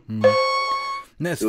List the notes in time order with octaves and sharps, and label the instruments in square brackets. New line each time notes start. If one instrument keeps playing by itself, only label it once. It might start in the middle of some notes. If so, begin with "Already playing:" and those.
[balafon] C5 [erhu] C#6